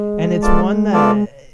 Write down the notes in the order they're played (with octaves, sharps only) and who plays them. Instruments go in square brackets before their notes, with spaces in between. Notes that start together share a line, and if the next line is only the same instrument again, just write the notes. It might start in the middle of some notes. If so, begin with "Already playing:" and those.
Already playing: [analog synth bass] G#3
[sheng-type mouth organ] B3 F4 A4 D5 A5
B3 F4 A4 D5 A5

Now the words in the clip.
and it's one that